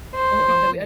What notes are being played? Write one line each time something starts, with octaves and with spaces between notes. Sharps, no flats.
C5